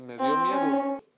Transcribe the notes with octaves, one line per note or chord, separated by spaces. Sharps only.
C4
C#4